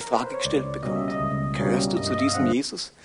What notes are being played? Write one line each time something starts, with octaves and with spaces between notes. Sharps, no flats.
A#4
B4
C5
C#5
C#2 D5
B2 G3 A#3 C#4 D#5
E5
D#5
C#2
B2 G3 A#3 C#4
G2 D#5
D#5
E5
F5
D3 G3 C4 F#5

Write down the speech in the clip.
Frage gestellt bekommt? Gehörst du zu diesem Jesus?